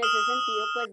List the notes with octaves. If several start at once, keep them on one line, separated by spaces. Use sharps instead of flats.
D#6 F6 E7 G7